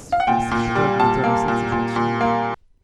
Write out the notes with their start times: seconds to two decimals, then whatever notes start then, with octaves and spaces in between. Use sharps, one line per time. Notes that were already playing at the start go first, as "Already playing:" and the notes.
0.12 F5
0.20 F#5
0.27 A#2 G5
0.51 A#2
0.75 G3
0.99 A#2 A5
1.24 A#3
1.48 A#2
1.72 A#2
1.96 A#2
2.21 A#3